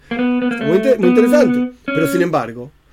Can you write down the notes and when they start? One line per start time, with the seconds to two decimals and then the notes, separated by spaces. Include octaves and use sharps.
0.11 A#3
0.19 B3
0.42 B3
0.51 A#3
0.61 A3
1.03 B3
1.88 C#4